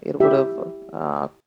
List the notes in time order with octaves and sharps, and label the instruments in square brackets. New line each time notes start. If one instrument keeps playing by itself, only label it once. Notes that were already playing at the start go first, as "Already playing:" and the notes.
[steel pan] E4 G4 E5